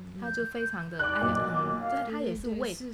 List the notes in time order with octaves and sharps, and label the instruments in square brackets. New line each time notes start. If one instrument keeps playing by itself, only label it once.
[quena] G6
[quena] D5 [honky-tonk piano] D6 F#6
[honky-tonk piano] B1 A#2 [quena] D6
[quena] F5